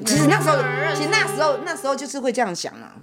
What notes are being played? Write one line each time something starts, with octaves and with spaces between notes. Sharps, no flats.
D3 G4 G#4 D6